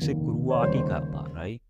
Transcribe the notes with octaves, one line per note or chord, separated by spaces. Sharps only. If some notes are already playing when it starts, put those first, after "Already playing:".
F1 D#2 D#3
C#5
D#2 C#3 G3 C#4 C5
C5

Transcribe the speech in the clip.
say gurua ki karta, right?